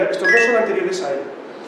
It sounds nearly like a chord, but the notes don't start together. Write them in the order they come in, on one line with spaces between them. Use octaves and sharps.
G#6 B6 A#6 E7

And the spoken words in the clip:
Estos dos son anteriores a él.